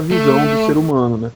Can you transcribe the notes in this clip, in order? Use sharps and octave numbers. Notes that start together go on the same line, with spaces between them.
A3